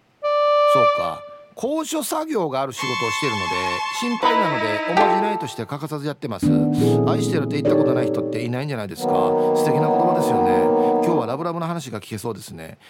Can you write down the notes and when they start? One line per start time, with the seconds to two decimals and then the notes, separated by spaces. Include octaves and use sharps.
0.24 D5
2.77 A5 C6 C#6
4.23 D#4 E4 B4 A#5 B5
4.97 F4 G4 A4
6.43 D#3 A3 B3 D4
6.78 A#2 F3 C4 E4 G#4 A4
7.08 G#3
7.65 D#4 G4 A4 C#5 D5
8.97 D#3 F#3 A#3 B3